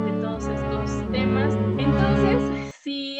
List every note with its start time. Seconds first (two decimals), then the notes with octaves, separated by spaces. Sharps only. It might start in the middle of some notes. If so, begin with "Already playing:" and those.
Already playing: A2 F#3 A3 D4
0.39 C#2 B2 G#3 C#4
1.08 G#2 F#3 A3
1.78 D2 C#3 G#3 C#4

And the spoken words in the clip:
de todos estos temas. Entonces, si